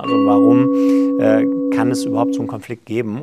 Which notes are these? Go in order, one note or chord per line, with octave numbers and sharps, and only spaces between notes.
C#4 B4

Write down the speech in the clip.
Also warum kann es überhaupt so einen Konflikt geben?